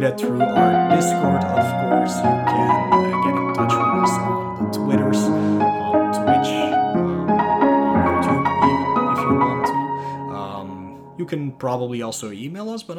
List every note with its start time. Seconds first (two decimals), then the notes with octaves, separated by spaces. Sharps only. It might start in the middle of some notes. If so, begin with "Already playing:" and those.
Already playing: G#3
0.23 B3
0.40 F5
0.56 F3 F#5
0.73 F#5
0.90 F3 F5
1.23 F#2
1.57 B2 F5
1.91 D#4 F#5
2.23 B2 G#5
2.47 A#5
2.58 B2
2.69 B5
2.92 F#3 B5
3.13 C#6
3.25 C#4
3.37 C#6
3.49 C#6
3.58 A#2 D#6
3.71 D#6
3.80 C#6
3.92 F#3
4.03 B5
4.26 F#3
4.60 G#2
4.92 G#2
5.26 D#3
5.59 G#3 G#5
5.93 D#4
6.27 C#3 F#5
6.61 D#4
6.72 F#5
6.94 F3
7.27 G#3 G#5
7.39 A#5
7.50 G#5
7.61 C#4 A#5
7.95 F2
8.06 C#6
8.29 C#3 C#6
8.45 A#5
8.62 C#3 B5
8.96 B3 D#6
9.18 C#6
9.30 C#3
9.41 B5
9.64 A#5